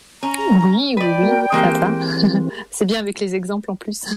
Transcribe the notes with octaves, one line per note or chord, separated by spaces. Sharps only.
C#4 A#5
B4 D5 G5
A#3 F#4 A#4
E3 G#3 A#3 C4 G4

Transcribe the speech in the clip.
Oui, oui, oui ça va. c'est bien avec les exemples en plus.